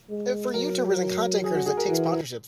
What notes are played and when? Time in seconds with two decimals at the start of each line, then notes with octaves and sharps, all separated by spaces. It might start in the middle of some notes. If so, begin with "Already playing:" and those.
0.10 G#3
0.54 F#3 A#4
1.44 G#4
1.54 F#4
1.66 G#4
1.77 A#4
1.88 E3 F#4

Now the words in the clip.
For YouTubers and content creators that take sponsorships,